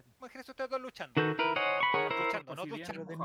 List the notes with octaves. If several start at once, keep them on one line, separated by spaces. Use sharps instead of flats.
D#3 F#4 A4 B4 G6
E4 A#4 B4
C5 C#5 D#5 F#5 G#5
B5 C#6
G#4 A#4 C#5 F#5
E4 A#4 C5 E5